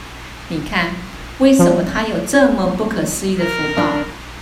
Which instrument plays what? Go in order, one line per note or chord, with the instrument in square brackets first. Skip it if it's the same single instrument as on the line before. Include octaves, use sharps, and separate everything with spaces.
[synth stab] F3
[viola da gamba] A#4
[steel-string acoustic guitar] D4